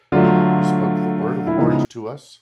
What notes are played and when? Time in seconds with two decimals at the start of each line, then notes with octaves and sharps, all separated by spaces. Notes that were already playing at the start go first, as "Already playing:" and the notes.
0.12 D3 F#3 A3 F4
1.47 E4
1.58 C#3 F3 G#3 B3 D#4